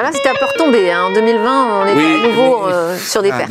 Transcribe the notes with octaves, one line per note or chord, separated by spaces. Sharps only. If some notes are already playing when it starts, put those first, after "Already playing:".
C#5
C5
C#5
A#4
A4
G#4
A#4